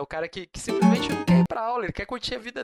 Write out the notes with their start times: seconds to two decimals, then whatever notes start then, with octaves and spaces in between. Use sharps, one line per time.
0.69 E4 G4 A4
0.82 F#3 A3 G#5
0.95 D4 E4 F#4 A#4
1.09 D#4 G#4
1.27 G2 F3 A#5